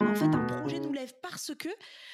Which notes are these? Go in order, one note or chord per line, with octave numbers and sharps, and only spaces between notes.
G#3
D#3
B2
C#3